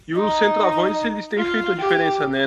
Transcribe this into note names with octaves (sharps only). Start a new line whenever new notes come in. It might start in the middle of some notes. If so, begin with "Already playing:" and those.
D#4
F4
G4